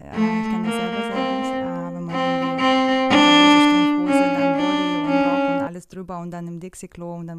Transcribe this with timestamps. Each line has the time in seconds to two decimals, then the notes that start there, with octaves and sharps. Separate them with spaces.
0.14 A3
0.64 A#3
1.13 C4
2.11 C4
2.59 C4
3.10 D4
4.07 C#4
4.56 D4
5.06 C#4